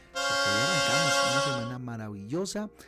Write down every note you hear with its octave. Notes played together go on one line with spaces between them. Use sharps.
C#4 C5 F5